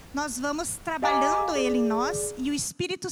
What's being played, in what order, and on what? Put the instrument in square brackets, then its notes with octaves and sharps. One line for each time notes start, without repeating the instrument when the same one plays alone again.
[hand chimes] G4 D#5 F5 G#5 A#5 D6
G#4 D5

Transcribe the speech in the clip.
nós vamos trabalhando Ele em nós e o Espírito